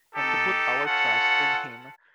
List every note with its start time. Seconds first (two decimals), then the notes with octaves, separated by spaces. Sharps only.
0.15 D#4 G4 A4
0.86 C#4 F4 A4 F#5